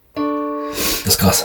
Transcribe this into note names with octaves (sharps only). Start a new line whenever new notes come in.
D4 A4 D5 C#6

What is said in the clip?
das ist krass.